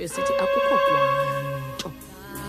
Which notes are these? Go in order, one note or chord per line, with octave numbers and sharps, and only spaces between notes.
C5 C#5